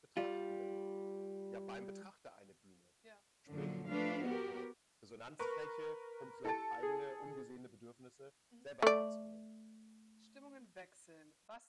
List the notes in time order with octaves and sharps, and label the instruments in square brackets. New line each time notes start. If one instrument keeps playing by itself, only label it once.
[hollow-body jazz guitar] G3 F4
[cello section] F#2 A#2 D3 F3 F#3
F3 A3 D4 B4 F5
B3 F#4 G4 A#4
[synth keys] A#4 [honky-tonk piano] B4 C#6
[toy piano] E4 G4 A5 [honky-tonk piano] A4 A6
[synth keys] G#4
[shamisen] A3 D5